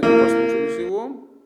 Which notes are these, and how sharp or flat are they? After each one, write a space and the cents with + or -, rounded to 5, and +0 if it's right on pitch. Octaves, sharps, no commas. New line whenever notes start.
A#3 -20 E4 +25